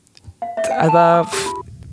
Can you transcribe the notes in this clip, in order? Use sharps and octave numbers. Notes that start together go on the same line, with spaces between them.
F5
E5
G5
A5
D#6
G4
F4